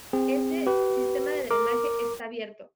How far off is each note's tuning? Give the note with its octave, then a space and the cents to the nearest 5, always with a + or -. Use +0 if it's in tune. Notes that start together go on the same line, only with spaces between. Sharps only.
C4 -5 G#4 -35
G4 -40 B4 +0
A#4 +0 D6 +0